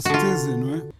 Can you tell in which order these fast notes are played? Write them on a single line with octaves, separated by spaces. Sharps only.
F#4 D3 F4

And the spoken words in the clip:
certeza, não é?